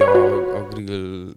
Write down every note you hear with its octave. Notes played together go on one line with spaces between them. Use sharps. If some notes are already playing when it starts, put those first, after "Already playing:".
C#5
B4
F#4